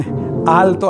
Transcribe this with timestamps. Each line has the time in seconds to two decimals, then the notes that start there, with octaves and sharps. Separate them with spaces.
0.05 G1 C#2 A#2 C#3 G3
0.20 G1 D#2 C3 E4
0.33 A#2 E3 F3 A3
0.60 G2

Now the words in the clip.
alto